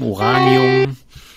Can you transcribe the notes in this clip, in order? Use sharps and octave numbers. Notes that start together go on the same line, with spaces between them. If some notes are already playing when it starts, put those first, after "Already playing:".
G4
F#4
G4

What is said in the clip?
Kohle. Uranium.